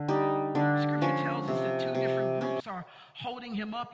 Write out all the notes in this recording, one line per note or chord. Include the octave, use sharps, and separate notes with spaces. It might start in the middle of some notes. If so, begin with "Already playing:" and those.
Already playing: D3
G3 D#4
D3 D4
F3 C#4
C3
C3
C3 C#4